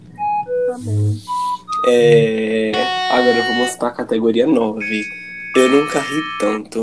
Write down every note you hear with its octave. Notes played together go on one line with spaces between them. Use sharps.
G#5
B4
G#2
B5
D#6
D3
F#4
G#6 C#7 D#7
D6 E6 A6 A#6 D#7 G7